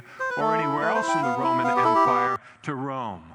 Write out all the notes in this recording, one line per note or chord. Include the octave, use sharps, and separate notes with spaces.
C5
B4
A3 A4
E4
A3 B4
C5
E4
G5
B3 F5
E4
B3 F5
G4
E4 A4
G4
B3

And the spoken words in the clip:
or anywhere else in the Roman Empire to Rome?